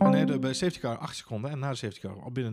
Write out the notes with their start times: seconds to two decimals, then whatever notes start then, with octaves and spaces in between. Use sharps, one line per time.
0.01 G3 C4